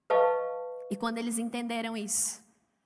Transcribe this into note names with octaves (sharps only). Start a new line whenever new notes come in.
B4 D#5 F5 A5 C#6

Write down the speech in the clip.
E quando eles entenderam isso,